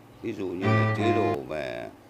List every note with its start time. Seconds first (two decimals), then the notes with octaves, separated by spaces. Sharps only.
0.62 A2 G4
0.98 G#2 F4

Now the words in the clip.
Ví dụ như là chế độ về